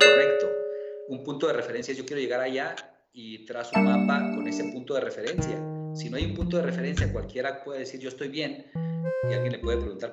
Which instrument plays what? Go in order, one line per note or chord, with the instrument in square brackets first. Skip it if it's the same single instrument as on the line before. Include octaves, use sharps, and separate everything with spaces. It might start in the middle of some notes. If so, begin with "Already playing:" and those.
[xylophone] G#4 C#5 D5 F#6 C7 E7
[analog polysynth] G3 A#3 D4 E5 C#7 E7
[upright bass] D#3
G2
F3
G1 G2
[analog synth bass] E3
[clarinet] C5
[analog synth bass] B2
[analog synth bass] C#2 [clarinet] F4